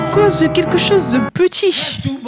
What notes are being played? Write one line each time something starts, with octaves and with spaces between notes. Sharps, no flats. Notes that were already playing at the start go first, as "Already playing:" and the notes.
Already playing: D2 C3 E3 D#4 E4
D2 C3 E3
E2 B2 F#3 A3
C#4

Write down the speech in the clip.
cause de quelque chose de petit.